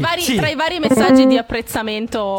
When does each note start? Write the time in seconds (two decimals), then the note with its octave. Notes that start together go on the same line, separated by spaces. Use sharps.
0.85 A3
0.91 C4
0.97 A3
1.03 F#4
1.09 C4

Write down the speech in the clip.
vari, sì. tra i vari messaggi di apprezzamento,